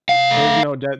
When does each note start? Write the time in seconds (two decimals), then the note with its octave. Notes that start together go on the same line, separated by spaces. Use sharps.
0.09 C3 F5
0.31 A3